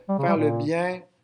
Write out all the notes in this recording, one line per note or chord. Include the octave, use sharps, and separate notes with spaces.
G3
C#3
G3
A#2